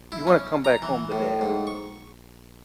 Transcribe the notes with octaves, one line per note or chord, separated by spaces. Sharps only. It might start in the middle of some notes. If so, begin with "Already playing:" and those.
E4
C#4
A#5
E3
A2
G#2
C#6